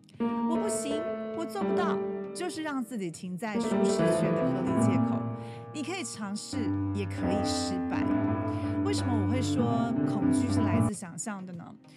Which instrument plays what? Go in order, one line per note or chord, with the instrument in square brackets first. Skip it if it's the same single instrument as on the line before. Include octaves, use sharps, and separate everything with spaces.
[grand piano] A#3
A3
A3
G3
A3
G3
A#3
A3
G3
A3
E3
F3
E3
C3
A2
A#2
G2
G2
F2
G2
A2
G2
A2
G2
G2
D3
A#2
C3
D3
C3
G2
G2
A2
A#2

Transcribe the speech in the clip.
我不行，我做不到。就是让自己停在舒适圈的合理借口。你可以尝试，也可以失败。为什么我会说恐惧是来自想象的呢？